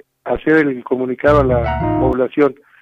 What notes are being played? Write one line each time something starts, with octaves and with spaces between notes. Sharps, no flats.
B1
D2 A#2
E5 F#5 A#5
A1 E3 D#4 F4 F5
A#1 C4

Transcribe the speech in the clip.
hacer el comunicado a la población.